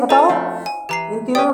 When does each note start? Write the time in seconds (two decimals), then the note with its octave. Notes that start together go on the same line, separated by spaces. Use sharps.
0.09 F4 A4 C5 D#5 A#5
0.29 F3 A3 C4
0.66 G#5
0.89 E3 G4 B4 A#5 C7
1.35 G4 B4 D5 G5 D#6